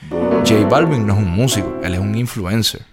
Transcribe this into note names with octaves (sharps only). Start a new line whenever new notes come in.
D4 F#4
B3 D4
F#3 A3
F#3 A3
C4 E4
F#4 A4
F#4 A4
F#4
C4 E4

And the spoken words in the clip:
J Balvin no es un músico, él es un influencer.